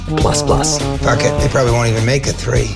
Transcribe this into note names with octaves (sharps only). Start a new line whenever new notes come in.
D#3
D3
C#3
D#3
D3
C#3
C#3
D3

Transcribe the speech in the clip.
Plus, plus. Fuck it, they probably won't even make a three.